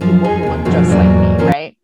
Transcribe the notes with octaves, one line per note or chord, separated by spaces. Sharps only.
F#2 F3
D#4 G#4 G#5
D#2 C3
F#2 B2 D3 F3 F#3 A3
E2 G#2 F#3 A3 A#3 D5
D3 D#3 F3 C#4 A#4